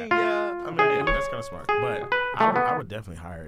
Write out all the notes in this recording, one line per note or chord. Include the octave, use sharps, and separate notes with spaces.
F4
G#4
C#5
G#4
B4
A3
B3